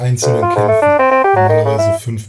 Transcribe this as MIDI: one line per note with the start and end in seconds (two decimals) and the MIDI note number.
0.22 0.41 38
0.42 0.52 65
0.56 0.65 44
0.68 0.78 57
0.82 0.95 62
0.99 1.09 60
1.11 1.21 60
1.24 1.34 67
1.36 1.49 54
1.49 1.60 51
1.65 1.76 49
1.78 1.96 64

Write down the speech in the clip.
einzelnen Kämpfen. Normalerweise so fünf